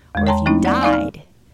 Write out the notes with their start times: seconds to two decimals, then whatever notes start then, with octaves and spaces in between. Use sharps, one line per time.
0.15 E2 G#3
0.27 C#5 G5 A5 A#5 C6
0.46 F3 A3 C4 C#4 D#4 E4
0.65 B3 D5 F#5
0.81 D#4 D5 F5 G#5
0.93 F6